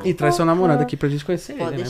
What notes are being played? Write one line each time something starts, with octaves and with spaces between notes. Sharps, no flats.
F4
B3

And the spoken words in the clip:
E traz seu namorado aqui pra gente conhecer Pode ele, né?